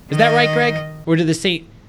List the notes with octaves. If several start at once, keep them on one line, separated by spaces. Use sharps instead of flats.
D#3 D#5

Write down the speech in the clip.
Is that right, Greg? Or do the Saint